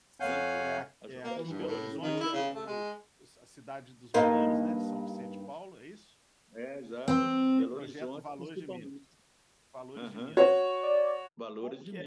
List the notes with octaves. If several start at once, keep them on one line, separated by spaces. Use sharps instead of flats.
F2 C#5 F5 F#5 G#5 G6
A#3
E3
G2
A2
D#3
E4
C#3
A3
G#3
G2 A#3 D#4
C4
F#4 C#5
D5